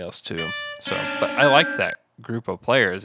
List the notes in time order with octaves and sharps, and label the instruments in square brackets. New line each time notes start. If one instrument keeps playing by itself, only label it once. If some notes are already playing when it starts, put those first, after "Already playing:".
[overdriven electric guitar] D5
C#4 D4
[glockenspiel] G6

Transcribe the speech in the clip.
else too. So, but I like that group of players.